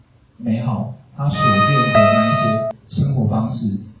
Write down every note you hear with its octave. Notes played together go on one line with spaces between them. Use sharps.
D#5 D#6
E5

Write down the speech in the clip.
美好，他所愿的那一些生活方式，